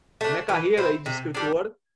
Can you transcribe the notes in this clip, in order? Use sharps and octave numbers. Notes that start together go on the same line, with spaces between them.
A3 D4
E3
C4 E4
C3
G3 D4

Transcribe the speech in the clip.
na minha carreira aí de escritor,